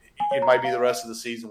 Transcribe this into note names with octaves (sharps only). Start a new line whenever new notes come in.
G#5
C#5
A#5
A#5
F5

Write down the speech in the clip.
It might be the rest of the season.